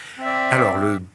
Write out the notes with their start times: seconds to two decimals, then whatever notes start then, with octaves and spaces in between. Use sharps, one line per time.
0.18 C4
0.22 E5
0.26 D5